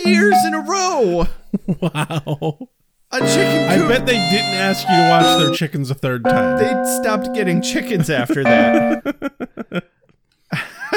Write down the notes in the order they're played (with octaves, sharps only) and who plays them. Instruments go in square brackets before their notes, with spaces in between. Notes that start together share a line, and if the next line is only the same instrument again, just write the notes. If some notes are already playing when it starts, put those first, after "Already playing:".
[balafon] G#3
F#5
[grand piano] C#3 G3 A#3 [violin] E5
[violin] F5
[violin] F5 A5 [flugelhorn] F#5
[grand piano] E3 C4 C5 [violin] D#6
[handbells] B3 C5 F#6
A#3 D5 F#5 D7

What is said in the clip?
years in a row. wow. A chicken I bet they didn't ask you to watch their chickens a third time. they stopped getting chickens after that.